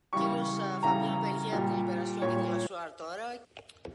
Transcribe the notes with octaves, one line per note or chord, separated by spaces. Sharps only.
C#3 E3 G3 C#6
C#3 E3 G3 A#5
A#2 G3
A#2 G3 C#5